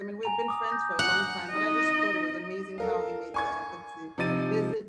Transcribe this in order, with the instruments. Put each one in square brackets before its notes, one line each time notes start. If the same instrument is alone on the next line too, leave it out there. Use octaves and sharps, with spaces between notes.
[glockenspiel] A#6
G#5 A#5 F7
D6 D#6
G6 A#6
[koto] F#5
[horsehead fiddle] D#4 D#5
[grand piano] A4 A#4 F5
G#5 C#6 G#6
C3 F3 D#4 A6 D#7